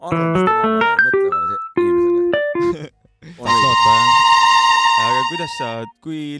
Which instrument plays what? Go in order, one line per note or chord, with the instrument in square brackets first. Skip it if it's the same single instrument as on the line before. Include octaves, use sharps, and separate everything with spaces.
[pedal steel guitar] E3
F#3
A4
A3
A#4
G6
G4
E6
F4
D5
F4
[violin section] A#5 [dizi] C6